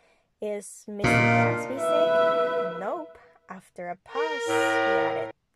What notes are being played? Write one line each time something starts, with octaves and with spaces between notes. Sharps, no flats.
A#2 D4 D#4 F4
B4 E5
A#4
A2